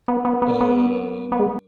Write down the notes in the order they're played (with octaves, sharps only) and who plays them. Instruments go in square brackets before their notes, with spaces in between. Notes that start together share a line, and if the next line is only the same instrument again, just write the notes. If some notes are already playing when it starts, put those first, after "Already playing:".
[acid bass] B3
B3
B3
B3
B3
G#3